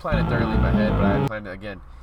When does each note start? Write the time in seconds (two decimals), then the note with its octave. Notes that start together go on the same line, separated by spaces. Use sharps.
0.12 A1
0.28 D2
0.39 A2
0.54 B1
0.74 G#3
0.88 G#1
1.00 G2
1.14 C#3